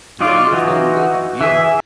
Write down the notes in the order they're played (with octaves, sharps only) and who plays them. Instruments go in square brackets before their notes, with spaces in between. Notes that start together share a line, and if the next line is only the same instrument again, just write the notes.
[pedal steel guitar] F#3 D#4 D5 [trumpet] F4
[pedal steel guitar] E3 D#4 [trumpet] F#4
[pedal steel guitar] E3 G#4 [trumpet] E5